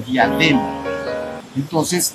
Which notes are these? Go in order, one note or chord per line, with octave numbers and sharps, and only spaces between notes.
D#2 C#3 G#3 C#4 G#4 B4
G5 A#5
A#4 C#5
B4 D#5